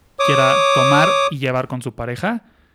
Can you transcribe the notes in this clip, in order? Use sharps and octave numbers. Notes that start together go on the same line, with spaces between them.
C#5 D6 D#6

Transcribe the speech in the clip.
quiera tomar y llevar con su pareja.